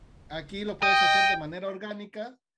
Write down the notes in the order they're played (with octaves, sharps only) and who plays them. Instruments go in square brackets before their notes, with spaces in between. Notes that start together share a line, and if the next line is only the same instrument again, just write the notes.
[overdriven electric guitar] D#5 [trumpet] G5